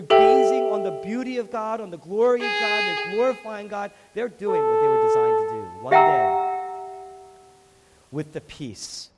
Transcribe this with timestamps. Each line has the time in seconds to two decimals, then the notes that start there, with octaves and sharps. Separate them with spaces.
0.10 G4 A4 E5 G5
2.40 G#4
4.49 A4
5.91 G4 E5 F#5 G5 A#5 E6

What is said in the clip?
gazing on the beauty of God, on the glory of God. They're glorifying God. They're doing what they were designed to do. One day, with the peace,